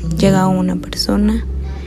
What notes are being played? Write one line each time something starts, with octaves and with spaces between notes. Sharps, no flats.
E3
F3
A3
D3
D4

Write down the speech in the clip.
llega una persona,